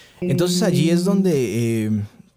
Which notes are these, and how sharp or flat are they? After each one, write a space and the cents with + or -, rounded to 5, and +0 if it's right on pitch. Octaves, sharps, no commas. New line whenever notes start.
F3 +40
F3 +40